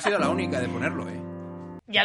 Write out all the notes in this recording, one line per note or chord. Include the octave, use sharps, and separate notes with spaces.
G2 F3 C4